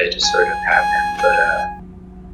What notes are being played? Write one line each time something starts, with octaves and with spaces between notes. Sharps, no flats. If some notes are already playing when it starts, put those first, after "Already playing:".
G#5
G#5
G#5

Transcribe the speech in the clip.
It just sort of happened, but uh,